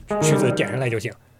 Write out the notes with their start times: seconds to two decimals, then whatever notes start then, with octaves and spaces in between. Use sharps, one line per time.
0.11 G#3
0.21 D#3
0.32 G3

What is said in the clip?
句子点上来就行，